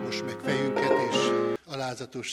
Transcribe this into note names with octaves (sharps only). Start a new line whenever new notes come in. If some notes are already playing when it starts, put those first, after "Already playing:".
Already playing: G#2 F3 C4
G#2 G#3 C4
A#4
C5
A#4
A#2 G#3 C4